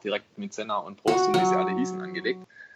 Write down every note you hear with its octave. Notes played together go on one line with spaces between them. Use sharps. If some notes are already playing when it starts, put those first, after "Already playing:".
F#4
F#3